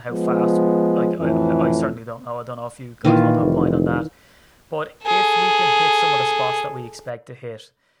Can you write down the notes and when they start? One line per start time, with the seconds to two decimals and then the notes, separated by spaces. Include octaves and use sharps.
0.11 F3 G#3 B3
1.20 F2 A2 E3
3.04 A#2 D#3 E3 F4
3.41 F1
5.03 G#4 A4